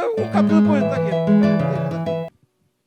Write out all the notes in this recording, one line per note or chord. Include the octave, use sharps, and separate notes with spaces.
A2 D5
G#3
G#3
A2
E3 E5
E3
E3 E5
G#3
E3 D5
C#3
E3
E3
E3 E5